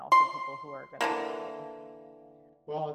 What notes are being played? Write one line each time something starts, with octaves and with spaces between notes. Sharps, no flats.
C6
D3 E3 A#3